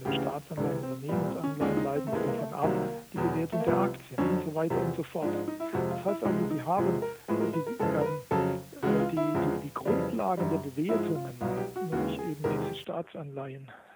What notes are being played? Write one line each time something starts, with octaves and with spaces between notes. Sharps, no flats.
D2 C#3 E3 G4
C#2 C3 E3 D4
C4
C2 A#2 G3 B3
C4
C#4
D#2 D3 F3 G#3 C#4
D#4
C4
A3
C#2 C3 E3 G#3 A#3
A#3
A3
C2 C3 D#3 F#3 A#3
E2 B2 F#3
A3
A#3
C2 C3 F3 B3
F2 D3 F#3 C#4
E2 C3 F3
G#2 F3 G#3 D4
D4
D#4
E4
F2 C3 F3 G#3 F#4
F4
E4
C#2 C3 F3 G#3 D#4
D#4
E2 C3 F3 G#3 G#4
A#4
A2 F3 G#3 B4
A#4
B4
A#4
F2 C#3 E3 G#3 A4
A#4
B4
F2 C#3 F#3 A4
C#2 C#3 E3 G#3 F#4
F4
E4
E2 C#3 F3 G#3
F2 C#3 E3 G3
F#2 D3 G3
G#2 F3 G#3 E4
F4
C2 B2 F#3 F4
G4
F#4
D#2 C#3 E3 G#3 F#4
G#4
E2 C3 D#3 G#3 A#4
G4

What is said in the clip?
den Staatsanleihen, Unternehmensanleihen, leiten sie davon ab, die Bewertung der Aktien und so weiter und so fort. Das heißt also, sie haben äh, die, ähm, äh, die, die, die Grundlagen der Bewertungen, nämlich eben diese Staatsanleihen,